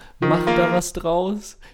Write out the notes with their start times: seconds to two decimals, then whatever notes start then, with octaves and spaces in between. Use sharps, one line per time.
0.22 D#3 F3
0.47 A#3 F4